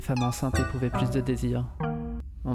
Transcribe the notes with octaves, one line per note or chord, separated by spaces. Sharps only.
G#5 D6
E2 A2 D6 F#6 A#6 E7
G#2 B2 G3
D#3 A#3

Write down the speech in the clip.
femmes enceintes éprouvaient plus de désir. On